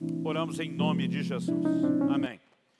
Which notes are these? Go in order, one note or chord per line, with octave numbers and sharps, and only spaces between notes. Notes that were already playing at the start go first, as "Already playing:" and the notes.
Already playing: E3 A3 C4 D4 E4
C3 F3 G#3 B3
D4 E4
C#4 D#4
C4 D4
C#4